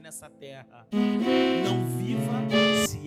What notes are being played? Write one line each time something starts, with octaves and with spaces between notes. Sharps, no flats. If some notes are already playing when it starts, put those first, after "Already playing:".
G#3 B3
C4 E4 F#4
B2
C#3 A3
A3 G#4 D5